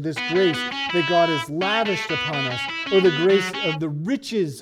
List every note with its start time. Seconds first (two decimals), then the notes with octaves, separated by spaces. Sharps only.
0.18 B3
0.36 B3
0.54 B3
0.72 C#4
0.90 E4
1.62 C#4
1.86 A3
2.10 B3
2.34 B3
2.51 C#4
2.70 E4
2.87 C#4
3.05 B3
3.30 F#3
3.54 C#4